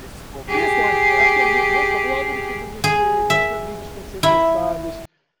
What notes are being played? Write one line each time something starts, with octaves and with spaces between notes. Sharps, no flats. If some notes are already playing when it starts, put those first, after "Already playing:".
G4 G#4
G#4
E5
E4